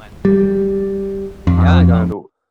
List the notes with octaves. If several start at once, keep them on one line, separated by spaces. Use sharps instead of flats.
G3
F2